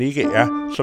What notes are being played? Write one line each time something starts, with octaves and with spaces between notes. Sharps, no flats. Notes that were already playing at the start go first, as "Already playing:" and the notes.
D4 D6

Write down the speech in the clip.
ikke er, så